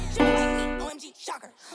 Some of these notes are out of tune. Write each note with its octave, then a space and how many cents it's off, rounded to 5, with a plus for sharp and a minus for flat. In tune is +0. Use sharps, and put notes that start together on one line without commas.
B3 -10 D4 +0